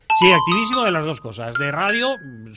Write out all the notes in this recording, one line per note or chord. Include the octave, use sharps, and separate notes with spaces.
A5
B5
C6
D#6
D#6
F6
G#6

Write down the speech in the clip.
Sí, activísimo de las dos cosas. De radio,